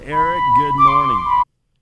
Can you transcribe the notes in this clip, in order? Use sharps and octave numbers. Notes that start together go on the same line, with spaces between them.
B5
D6
C6
B5